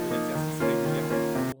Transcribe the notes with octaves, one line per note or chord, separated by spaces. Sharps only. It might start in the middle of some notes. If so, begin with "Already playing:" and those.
Already playing: F3 A#3 D#4
A#3 D#4
D#3
A#3 C#4 F4
D#3
A#3 C#4 F4
C3